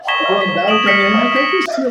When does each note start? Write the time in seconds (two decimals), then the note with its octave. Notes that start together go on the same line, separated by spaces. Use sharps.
0.08 C#6 G#6 A#6 B6 E7 G7
0.41 B6
0.68 D#6 D7 E7 F#7
0.86 F6 A#6 B6 C#7
1.36 B6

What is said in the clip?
O andar, o caminhando é cair com estilo.